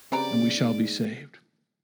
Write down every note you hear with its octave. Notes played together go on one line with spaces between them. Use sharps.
C#3 A#3 C4 G4 B4 D5 A#5
G#2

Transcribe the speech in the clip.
and we shall be saved.